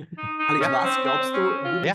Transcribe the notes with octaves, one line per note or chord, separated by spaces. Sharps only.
D#4
D#4
C#4
C4
C4
C#4
F4